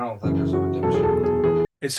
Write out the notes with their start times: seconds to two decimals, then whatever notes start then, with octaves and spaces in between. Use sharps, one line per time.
0.23 F#2 C#3 E3
0.53 F#4
0.83 E2 B2 F#3 A4
0.94 G#4
1.03 A4
1.24 G#4
1.43 E3 G#4